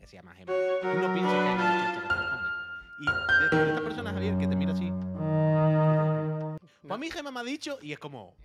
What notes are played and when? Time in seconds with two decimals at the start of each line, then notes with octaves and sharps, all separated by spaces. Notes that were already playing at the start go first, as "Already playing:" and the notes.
0.48 F#4 C#5
0.83 F#3 A#4
1.22 D4 B4
1.57 F4 A5
2.10 F6
3.07 F6
3.29 G6
3.52 D#3
3.96 F#2
5.18 D#3